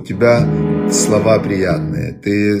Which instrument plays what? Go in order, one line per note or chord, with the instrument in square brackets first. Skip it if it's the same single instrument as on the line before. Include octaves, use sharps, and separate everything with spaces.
[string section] D2 D3 F3 G#3 B3
[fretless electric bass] D#2 D#3
D#2 D#3